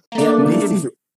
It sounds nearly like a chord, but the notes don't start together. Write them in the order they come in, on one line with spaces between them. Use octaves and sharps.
A#3 A3 D5 D4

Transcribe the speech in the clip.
Ja, richtig.